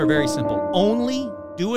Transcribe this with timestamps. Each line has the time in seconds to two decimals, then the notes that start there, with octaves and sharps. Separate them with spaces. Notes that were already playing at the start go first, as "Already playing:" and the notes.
Already playing: D#4 C5
0.16 D4
0.45 D4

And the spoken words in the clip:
are very simple. Only do